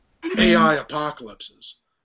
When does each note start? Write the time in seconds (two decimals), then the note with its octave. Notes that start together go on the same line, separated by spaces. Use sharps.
0.23 E4
0.30 F#4
0.36 A3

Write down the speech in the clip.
AI apocalypses,